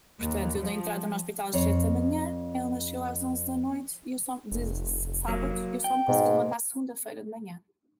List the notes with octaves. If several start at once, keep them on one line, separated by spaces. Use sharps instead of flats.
D#2
F3
F2 C#5
F1
F#3 A#3
G5
G#2 B2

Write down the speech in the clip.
Portanto, eu dei entrada no hospital às 7 da manhã, ela nasceu às 11 da noite e eu só, de sábado, eu só me consegui levantar segunda-feira de manhã.